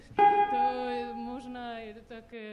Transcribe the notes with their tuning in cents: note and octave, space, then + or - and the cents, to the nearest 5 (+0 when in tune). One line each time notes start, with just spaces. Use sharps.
G#4 -30